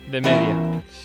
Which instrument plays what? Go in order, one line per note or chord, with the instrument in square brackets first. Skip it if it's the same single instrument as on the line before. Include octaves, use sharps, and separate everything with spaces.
[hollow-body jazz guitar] E3 B3 C#4 A#4 E5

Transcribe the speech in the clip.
De media.